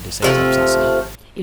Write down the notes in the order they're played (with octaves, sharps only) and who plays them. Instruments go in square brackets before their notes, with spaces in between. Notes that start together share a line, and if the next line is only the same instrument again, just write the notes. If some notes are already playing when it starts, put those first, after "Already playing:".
[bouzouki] C3 F3 A3